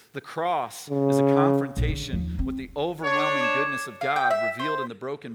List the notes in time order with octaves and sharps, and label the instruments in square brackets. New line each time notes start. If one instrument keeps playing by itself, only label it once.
[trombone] C#3
[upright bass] A#1
D3
D#2 F3
C4
[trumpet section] D4 C#5
[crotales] D6 G#6 E7
[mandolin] F5
G5
E5
C5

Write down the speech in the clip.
The cross is a confrontation with the overwhelming goodness of God revealed in the broken